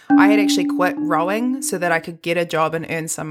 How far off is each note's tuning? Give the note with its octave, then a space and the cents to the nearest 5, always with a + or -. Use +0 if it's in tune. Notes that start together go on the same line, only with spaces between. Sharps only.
D4 -35
D4 +40